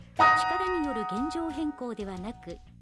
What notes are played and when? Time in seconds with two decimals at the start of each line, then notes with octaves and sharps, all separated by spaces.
0.19 F#5 A#5 D#6 A#6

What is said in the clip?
力による現状変更ではなく、